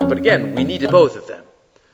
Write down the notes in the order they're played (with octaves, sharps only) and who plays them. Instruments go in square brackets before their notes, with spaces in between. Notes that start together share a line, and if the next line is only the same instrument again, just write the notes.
[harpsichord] F2 [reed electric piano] C#4
[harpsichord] C#3 G#3
F2
C#3 G#3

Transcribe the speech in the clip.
But again, we needed both of them.